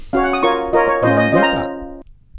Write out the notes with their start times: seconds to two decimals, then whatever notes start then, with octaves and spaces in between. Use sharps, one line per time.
0.13 C#4 F#4 C#5 F5
0.23 F#5
0.33 D#6
0.43 F4 A#4 C#5 C#6
0.73 F4 A#4 C#5 D#5
0.88 C#5
1.03 C#4 F4 C5 D#5
1.17 D#5
1.32 C#4 F4 C5 D#5
1.43 A#5